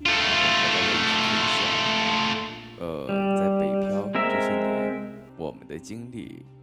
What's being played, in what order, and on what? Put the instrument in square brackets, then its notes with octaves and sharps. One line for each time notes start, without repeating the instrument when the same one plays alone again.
[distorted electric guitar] A3 F4
[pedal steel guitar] G3
G#3 C4 A#4 E5